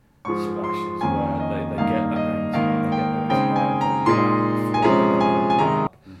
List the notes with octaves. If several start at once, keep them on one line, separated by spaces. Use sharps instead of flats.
G#2 F3 G#3 C#6
C6
F2 D#3 A#3 C#4 G#5
D#5
G2 D#3 A#3 D#4 F5
D#5
G#2 D#3 A#3 D#4 F5
G5
C#3 G#3 C4 D#4 G5
G#5
A#5
A#2 G#3 D#4 C6
G#5
C3 F3 G#3 C#4 A#5
G#5
G#5
C3 D#3 G#3 D#4 A#5